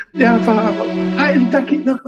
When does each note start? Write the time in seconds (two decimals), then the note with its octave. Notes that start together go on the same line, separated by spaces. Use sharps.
0.13 F#3 E4